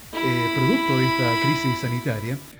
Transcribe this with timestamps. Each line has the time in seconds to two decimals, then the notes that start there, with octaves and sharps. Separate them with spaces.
0.14 E4 B5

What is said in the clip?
eh, producto de esta crisis sanitaria